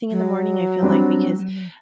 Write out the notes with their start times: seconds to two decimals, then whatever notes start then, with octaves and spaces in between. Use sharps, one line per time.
0.11 F#3
0.83 G3 C4 D4